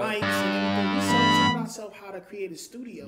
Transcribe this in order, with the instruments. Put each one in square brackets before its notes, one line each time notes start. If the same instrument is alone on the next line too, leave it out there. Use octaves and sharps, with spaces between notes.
[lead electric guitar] G2 [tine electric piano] D5 F#6
[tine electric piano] E3 A3 B3 [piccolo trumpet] B5